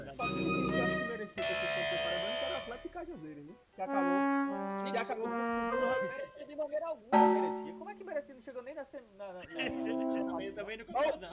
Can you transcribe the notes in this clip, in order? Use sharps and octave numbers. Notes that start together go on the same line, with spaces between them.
C2 D#3 F#3 D#6
D#5
D5 E5
C#4
G3
A#3
C5
A3 F#4 D5 A5 A#5
C4 E4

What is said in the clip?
só tinha um time que eu acho que merecia ter sido campeão paraibano, que era o Atlético Cajazeiras, né? Que acabou que, que acabou por, por, pelo não merecia de maneira alguma. Merecia. Como é que merecia? Não chegou nem na. na, na, na, na também, também não concordo, não.